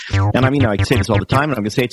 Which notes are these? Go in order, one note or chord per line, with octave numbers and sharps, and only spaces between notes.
G2
G#2
A#2
G#2
G2
G2
G#2
A#2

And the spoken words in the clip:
And I mean, I say this all the time, and I'm going to say it